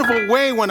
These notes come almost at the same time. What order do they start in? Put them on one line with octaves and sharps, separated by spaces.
G#6 F6 B6 D7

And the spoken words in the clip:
of a way when